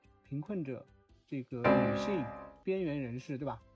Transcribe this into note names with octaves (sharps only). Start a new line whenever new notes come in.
C#2 B2 C4 D5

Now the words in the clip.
贫困者、这个女性、边缘人士，对吧？